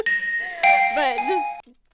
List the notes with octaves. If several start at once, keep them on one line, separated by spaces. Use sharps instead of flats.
A#6
F5 G5
G#5